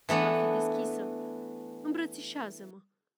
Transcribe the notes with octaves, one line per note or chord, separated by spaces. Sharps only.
E3 A3 B3 D4